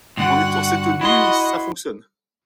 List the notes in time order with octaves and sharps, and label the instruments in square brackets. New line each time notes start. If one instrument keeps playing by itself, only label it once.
[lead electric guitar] G2 D3 [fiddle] F#4 F#5
[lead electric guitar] E4 C6 [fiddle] F#4 D#5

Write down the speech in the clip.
on est sur ces tenues ça fonctionne.